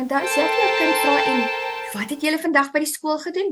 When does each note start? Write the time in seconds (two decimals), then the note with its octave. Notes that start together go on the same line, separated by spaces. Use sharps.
0.18 A4 A#4 C5 G5 A5